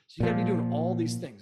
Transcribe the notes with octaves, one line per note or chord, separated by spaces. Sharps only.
A#2 F3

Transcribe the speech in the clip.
So you got to be doing all these things.